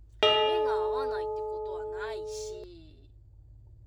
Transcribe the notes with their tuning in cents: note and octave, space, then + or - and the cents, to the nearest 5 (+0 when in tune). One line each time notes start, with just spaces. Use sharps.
A4 -40 D#5 +0